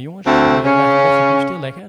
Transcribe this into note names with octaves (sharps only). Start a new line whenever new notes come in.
D2 A3 C4
C#3 C#4